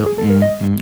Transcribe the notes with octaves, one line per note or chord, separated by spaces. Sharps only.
G#4
A4
A#4
D#5